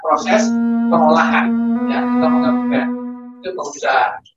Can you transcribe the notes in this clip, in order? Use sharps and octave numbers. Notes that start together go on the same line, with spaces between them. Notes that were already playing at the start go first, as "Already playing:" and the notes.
A#3
A#3
B3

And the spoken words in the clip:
proses pengolahan ya atau penggabungan itu pengusaha.